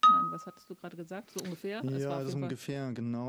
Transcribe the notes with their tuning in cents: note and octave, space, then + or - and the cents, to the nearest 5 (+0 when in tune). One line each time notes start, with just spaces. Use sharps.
D#6 +20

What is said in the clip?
Nein, was hattest du gerade gesagt? So ungefähr? Ja, das Fall- ungefähr, genau.